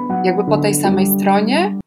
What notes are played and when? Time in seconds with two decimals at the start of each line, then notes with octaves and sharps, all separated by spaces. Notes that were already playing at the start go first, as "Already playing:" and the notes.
Already playing: D3 B3 B5
0.09 F#3 F#5
0.47 D3
0.85 G3